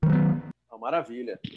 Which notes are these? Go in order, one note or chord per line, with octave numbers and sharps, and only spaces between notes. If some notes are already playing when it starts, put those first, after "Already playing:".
D#3 F#3 G3 B3